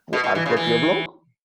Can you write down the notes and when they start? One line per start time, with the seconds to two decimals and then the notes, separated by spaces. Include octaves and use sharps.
0.13 B2
0.24 B2
0.35 E3
0.46 C#3
0.57 E3